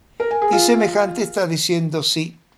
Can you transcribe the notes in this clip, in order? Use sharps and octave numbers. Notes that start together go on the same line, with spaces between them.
A#4
G#5
G#4
F4